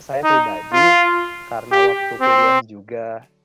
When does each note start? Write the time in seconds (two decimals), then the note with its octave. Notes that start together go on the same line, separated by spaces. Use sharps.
0.24 D#4
0.73 F4
1.72 G4
2.21 C4